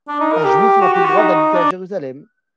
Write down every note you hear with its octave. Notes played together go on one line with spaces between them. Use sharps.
D4
D#4
A#4
G4
F#4
G4
F#4
D#4
D4